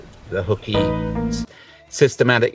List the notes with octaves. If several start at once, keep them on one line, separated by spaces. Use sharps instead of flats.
A1 D#4 B4
A#3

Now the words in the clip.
the hooky. Systematic.